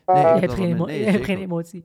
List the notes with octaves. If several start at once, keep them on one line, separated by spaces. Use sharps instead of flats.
F#3
E3